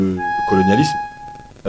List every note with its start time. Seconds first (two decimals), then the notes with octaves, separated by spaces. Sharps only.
0.19 G#5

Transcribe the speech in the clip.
colonialisme.